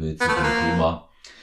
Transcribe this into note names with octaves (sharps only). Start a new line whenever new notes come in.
B3
A3
F3
A#3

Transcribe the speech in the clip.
will zu dem Thema,